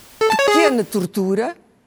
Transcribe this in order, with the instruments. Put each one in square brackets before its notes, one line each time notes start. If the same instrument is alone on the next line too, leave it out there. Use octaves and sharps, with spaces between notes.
[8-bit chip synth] A4
A5
C#5
G#4